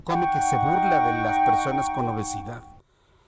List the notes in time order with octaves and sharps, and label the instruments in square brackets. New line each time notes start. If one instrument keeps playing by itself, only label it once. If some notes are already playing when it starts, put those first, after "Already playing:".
[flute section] D#4 F#5 G5 C#6